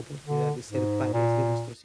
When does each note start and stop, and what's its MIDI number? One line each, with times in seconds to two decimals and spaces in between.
0.24 0.52 50
0.68 1.08 44
1.13 1.68 46